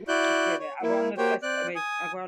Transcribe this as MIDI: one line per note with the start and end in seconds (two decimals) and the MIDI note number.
0.08 0.56 64
0.08 0.56 66
0.08 0.56 74
0.08 0.56 90
0.08 0.56 91
0.59 0.73 73
0.82 1.09 58
0.82 1.09 64
1.18 1.34 58
1.18 1.34 66
1.18 1.34 67
1.18 1.34 72
1.18 1.34 73
1.18 1.34 79
1.43 1.67 60
1.43 1.67 74
1.43 1.67 90
1.76 2.12 80
1.76 2.12 87